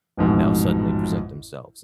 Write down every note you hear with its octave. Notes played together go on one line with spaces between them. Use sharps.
A1 F2 G#2 B2